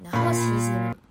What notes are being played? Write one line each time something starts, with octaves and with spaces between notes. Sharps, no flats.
A#2 B5